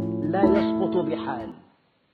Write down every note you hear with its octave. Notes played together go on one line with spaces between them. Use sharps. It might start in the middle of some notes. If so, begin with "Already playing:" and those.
Already playing: A2 F3 C#4
A3 E4 A4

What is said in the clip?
لا يسقط بحال.